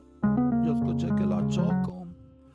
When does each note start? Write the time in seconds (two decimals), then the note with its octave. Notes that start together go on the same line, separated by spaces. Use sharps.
0.23 D#2 C#3 G#3
0.37 B3
0.52 A#3
0.81 F2 C#3
1.10 G#3
1.40 D#2 C#3
1.59 F3
1.70 F#3